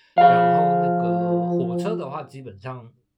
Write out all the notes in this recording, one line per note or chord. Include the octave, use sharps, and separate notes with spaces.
F3 G#4 F5